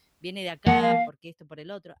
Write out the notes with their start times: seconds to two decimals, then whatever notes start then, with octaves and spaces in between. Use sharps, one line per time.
0.66 F3 A#3 F#5
0.82 F5